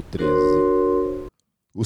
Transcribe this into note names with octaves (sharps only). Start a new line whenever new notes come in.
D4 F#4 A#4 C5 C#5 C6